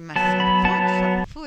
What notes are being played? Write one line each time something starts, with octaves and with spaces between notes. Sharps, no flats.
F#3 B3 A5
B5
F#3 B3 A5